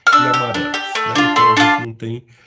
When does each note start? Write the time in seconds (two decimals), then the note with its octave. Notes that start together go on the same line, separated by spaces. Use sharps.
0.07 F6
0.12 D4 E6
0.34 G4
0.54 D4
0.74 G4
0.95 A3
1.15 D4 F4
1.36 A3 C6
1.57 D4 F4 A5